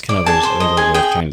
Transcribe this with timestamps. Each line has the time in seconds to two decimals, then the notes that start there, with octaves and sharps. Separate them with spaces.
0.09 D5
0.26 G#4 A5
0.43 C5
0.60 D#5
0.77 G#4
0.94 G#4 G5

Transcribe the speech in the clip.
kind of what I, was, I think was what I was trying